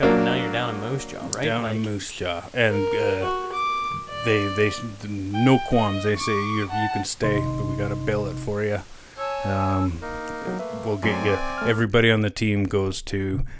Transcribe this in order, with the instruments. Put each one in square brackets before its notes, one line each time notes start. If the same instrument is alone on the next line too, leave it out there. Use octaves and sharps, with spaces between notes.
[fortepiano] F#3 A#3 D4
[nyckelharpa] A#4
F#4
D6
D5
[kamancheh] G5
D#5
C#6 D6
F#5 A5
[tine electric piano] G#1 C3 D#4 D#5 C6
[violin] C#5 [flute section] G#5 A5 E6
[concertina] A#3 D#4 A#4
[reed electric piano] F#3
[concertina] A3 A#3 [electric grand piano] B4 [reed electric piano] E5
[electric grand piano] F#2 F#3 A3 [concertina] C4 D5 G#5
[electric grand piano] D6
[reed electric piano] A3 F6